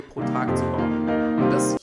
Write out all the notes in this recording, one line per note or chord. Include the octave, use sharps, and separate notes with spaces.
C3 D#3 G3 A#3
F2 C3 F3 C4
D#3 A#3 F4
D#2 D#3 A#3 D#4 A#4
C3 D#3 G3 C4 F4